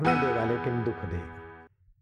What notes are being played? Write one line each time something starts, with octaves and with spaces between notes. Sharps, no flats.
E2 B3 F#5 E6 D#7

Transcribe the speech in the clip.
नहीं देगा लेकिन दुख देगा।